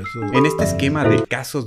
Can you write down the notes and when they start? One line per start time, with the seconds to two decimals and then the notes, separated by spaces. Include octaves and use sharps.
0.04 E6 C7
0.22 D4
0.35 G4 A4 B5
0.59 G1 F2 D5 E5
1.04 A#2 D3 E4 F#4 A4 C5 E5 F5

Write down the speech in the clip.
eso en este esquema de casos